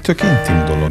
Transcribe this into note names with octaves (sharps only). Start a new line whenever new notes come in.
D#3 D5
D#3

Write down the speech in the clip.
tök intim dolog,